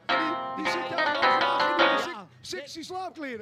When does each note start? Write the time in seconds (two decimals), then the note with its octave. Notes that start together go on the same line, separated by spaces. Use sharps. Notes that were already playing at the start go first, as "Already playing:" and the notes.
0.09 C3 F3 A#3 C4
0.65 C3 F3 G#3
0.98 D#4
1.06 D4
1.15 C#4
1.22 B2 G3 B3 C4
1.41 B3 C#4
1.60 C4 D4
1.79 C3 F3 G#3 B3 C#4 D#4